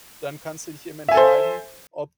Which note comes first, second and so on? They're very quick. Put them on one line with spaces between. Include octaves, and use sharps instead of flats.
E5 G#5 A4 C5